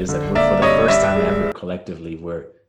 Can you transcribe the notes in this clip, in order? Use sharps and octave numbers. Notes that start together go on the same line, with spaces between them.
D3
A#3 D5 E5
G2 C#5 D#5
G2 D5 E5
G#3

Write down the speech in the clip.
Is that we're for the first time ever collectively we're